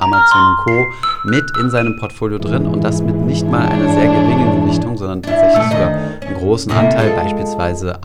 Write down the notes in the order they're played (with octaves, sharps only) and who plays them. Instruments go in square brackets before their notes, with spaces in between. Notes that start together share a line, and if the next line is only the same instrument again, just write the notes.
[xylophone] A#5
F6
C6
C7
E6
F#6
E6
D#7
[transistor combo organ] G#2 E3
[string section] D4 C#5
[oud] D4 E4
B2 A3
D2 D#3 D#5
C#4
A2 C3 A#3
G#3 F4 A4